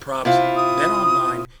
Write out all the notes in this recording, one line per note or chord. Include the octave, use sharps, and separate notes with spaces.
C3 E4 F4
D#6